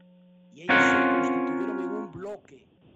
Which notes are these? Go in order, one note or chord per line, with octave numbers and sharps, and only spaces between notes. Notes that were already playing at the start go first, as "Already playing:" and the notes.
C4 C#4 F4 A#4 C#5 F#5